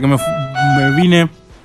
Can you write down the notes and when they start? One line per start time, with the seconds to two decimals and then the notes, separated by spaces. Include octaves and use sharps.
0.18 E5
0.55 F#5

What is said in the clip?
que me, vine